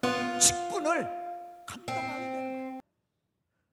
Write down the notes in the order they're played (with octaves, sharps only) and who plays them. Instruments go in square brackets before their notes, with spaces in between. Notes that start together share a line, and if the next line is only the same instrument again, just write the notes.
[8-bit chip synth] B3 [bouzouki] F4
[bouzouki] C4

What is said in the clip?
직분을 감당하게 되는 거예요.